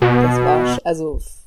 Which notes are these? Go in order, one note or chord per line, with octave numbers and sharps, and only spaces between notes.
B2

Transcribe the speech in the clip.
das war, also